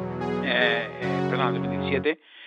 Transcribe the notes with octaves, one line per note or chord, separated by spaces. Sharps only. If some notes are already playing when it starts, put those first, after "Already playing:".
Already playing: E2 B2 F#3
G#4
G#4
F#2 C#3 F#3 F#4